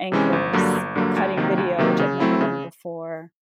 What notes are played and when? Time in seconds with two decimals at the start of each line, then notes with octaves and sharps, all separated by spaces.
0.12 C3 E3 G#3 C#4
0.33 G1
0.53 G2 D3 F#3 A#3
0.74 G1
0.95 G2 D3 F#3 A#3
1.16 D2
1.37 C3 D#3 F#3 A#3
1.58 D2
1.78 C3 D#3 F#3 A#3
1.99 C#3
2.20 F#3 A3 C4 E4
2.41 C#3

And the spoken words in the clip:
anchors, cutting video, which I'd never done before.